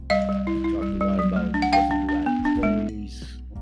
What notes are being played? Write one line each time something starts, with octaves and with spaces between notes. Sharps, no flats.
G3 D#5 F5
G3
E4
E4
G3
G3
F#3
A3
D4
F#5
D4 F5 G5
D4
D4
B3
D4
G#3